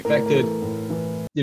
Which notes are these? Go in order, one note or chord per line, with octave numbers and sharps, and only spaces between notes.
A2 A#4
A#4
E3 A4
A2
E3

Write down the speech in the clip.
affected. You